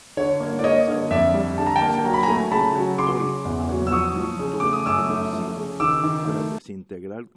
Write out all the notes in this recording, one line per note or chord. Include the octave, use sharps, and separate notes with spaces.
D3 C#5
A#3
D5
A#3 C#5 D#5
D3
F2 D5 E5
G3
D3 A5
A#5
G5 A5
A#3
F#3 A#5
B5
G#5 A#5
A3
C#3 A5 B5
F#3
C#3 C6 D6
C#3
E2
F#3
E6
F3 C#6 D#6
F3
C#3
A3 D6
D#6
F#2 D6 E6
A3
F3
C#3
D#3 D6 E6
D#3
A3